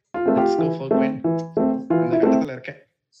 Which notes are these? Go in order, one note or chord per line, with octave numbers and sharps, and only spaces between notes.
F4
A3 C4
F4 G4
E3
A3 C4
E3
A3 C4
E3 F4
E4
A3 C4